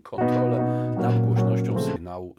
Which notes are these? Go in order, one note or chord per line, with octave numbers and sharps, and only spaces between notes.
B2 B3 D#4 F#4
B3 D#4 F#4
A#2 F#3 A#3 C#4 F#4
F#3 A#3 C#4 F#4
C#3 F3 A3 C4